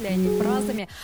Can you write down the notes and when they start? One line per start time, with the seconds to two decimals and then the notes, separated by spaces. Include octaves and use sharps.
0.09 F#3
0.25 G#4
0.41 G#3